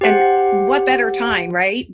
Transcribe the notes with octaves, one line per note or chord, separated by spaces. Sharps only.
G4 C5 F#5